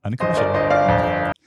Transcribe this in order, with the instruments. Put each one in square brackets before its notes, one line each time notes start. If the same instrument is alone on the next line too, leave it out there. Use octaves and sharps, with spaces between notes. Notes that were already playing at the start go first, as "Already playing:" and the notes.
[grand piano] G1 [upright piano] C5 D#5
[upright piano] A#4 D5
[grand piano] G1 [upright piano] C5 D#5
[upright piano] D5 F5
[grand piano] F2